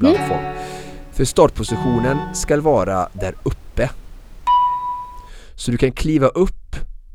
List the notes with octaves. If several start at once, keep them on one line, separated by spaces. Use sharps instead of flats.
D3 F#3 C#4
D2 D#3 F#3 F#4 A5
B5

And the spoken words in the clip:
bland folk. För startpositionen ska vara där uppe. Så du kan kliva upp